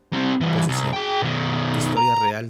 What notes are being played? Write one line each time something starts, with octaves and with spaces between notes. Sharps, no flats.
G3 C4
E3 G3
C2
G#4 G5
B2 D#3
A#5